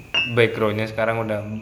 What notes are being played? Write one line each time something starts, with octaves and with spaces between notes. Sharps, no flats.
E7 F7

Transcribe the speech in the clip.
backgroundnya sekarang udah